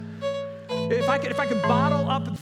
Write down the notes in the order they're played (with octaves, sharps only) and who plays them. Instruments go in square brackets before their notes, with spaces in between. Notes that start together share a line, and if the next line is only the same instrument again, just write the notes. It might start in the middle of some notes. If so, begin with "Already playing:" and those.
Already playing: [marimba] G#2 E3 A3
[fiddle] C#5
[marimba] G#2 E3 A3 [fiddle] B4
[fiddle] C#5
C#5
[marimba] G#2 E3 A3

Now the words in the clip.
If I, could, if I could bottle up